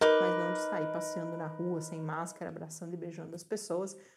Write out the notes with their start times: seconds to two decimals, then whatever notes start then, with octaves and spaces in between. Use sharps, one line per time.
0.01 D#4 A#4 B4 D6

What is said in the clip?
mas não de sair passeando na rua sem máscara, abraçando e beijando as pessoas,